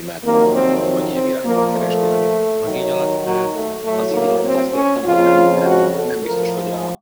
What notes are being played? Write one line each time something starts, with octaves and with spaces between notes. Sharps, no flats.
F2 C3 D#3 F#3 A#3
C4
C4
A#2 F3 A#3
A3
D#2 D#3 F#3
F#3
A3
A2 F#3 A3
A#3
C4
C#4
F2 C#3 F3 F4
F#4
A4
A2 F3 A#4